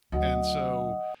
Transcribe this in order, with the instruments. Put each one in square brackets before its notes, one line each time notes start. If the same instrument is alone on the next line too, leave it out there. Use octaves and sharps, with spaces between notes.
[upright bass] D2 F#3 [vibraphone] D#5 F#5 D#6